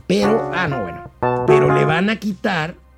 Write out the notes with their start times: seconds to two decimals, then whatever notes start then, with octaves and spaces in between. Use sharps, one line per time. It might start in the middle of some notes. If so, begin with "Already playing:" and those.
0.22 C#3 D4 F#4
0.72 F4
1.23 B2 A5
1.49 A3 F#4 G#4
1.69 G#3 F4 G#4